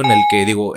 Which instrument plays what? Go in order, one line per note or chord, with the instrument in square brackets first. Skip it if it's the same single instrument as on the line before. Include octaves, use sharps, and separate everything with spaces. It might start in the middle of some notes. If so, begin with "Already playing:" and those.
[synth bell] G#5